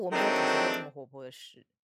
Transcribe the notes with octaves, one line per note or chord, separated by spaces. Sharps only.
D#3 F#3 G#3 A3 C4 D4